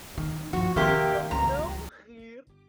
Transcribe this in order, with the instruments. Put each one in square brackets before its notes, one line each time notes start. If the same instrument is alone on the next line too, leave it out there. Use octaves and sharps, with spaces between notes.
[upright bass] D#3
[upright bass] G2 F3 [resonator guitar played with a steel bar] F#4
[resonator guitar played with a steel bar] C3 A#3 G4 [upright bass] D#3
[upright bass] C#2 E3 [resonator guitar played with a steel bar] A#5
[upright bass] G3